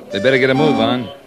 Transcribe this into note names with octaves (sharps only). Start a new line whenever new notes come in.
D5
A#3 C#4 G5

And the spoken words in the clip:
They better get a move on.